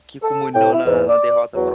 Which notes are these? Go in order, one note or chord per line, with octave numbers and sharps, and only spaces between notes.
A4
A2 G5
E4
E2 G#2
D5
E2 F#3